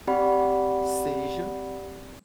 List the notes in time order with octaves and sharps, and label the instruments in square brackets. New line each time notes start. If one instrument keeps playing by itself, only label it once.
[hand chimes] C4 G4 D5 F#5 B5